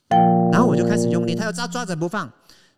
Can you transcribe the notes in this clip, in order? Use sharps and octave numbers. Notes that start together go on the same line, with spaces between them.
A#2 F3 G5